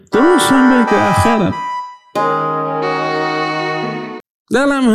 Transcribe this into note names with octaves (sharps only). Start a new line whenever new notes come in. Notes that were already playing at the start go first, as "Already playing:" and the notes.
D4 F#4 G4 A4 A#4 B5
D#5 G5 G#5 B5 D6 E6
B5
D#3 G#3 C#4 A#4
D#4 F#4
A3 B3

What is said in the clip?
Terus sampai ke akhirat. Dalam